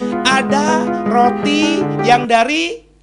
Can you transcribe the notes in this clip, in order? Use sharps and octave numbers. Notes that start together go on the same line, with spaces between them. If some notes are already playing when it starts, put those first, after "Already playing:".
Already playing: G#3 B3
F4
G#3
G#3
B3
F4
G#3
G4
G#3
D4
D3
G4